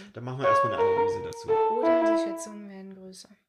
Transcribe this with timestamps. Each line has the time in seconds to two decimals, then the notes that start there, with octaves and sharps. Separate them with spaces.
0.44 C#5
0.78 A#4
1.49 A4
1.84 E4